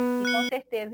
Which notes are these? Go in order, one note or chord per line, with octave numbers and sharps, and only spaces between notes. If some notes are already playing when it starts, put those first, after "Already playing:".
Already playing: B3
F#6 C#7 G7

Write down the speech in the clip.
e com certeza.